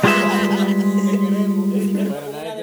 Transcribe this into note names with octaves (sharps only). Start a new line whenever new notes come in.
G3 G#3 F4 G#4 B4 E5